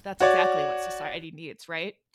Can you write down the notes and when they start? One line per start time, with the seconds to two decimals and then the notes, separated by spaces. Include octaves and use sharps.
0.20 F#4 C#5 D5